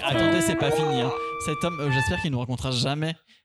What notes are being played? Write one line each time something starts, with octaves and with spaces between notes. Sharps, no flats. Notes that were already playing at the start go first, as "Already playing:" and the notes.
E4
A#4
D6
A5